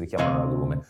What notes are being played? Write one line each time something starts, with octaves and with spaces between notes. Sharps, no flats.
D2 C3 C4 C#5 D#5 F5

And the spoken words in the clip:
richiamano l'agrume.